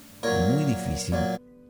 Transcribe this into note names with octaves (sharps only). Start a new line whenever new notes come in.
A#2 F#3 A#4 C#5
A#2 F#3